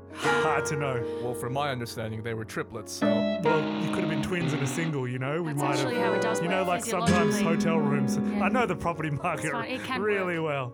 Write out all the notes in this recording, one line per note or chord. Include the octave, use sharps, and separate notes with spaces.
A#2 D3 F#3 A#3 A#4 G#5
G#3 D4 E5
D3 G#3 D#4 A#4
C3 B3 D4
D4 D#4 F#4
A#2 F#3 G3 D#4 G4 B4
D4 E5 F5
G3 G#3 B3 C#4